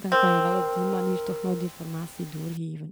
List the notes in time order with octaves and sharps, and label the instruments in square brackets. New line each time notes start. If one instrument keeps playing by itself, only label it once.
[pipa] C4 [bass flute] A#4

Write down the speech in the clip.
dan kan je wel op die manier toch nog die informatie doorgeven.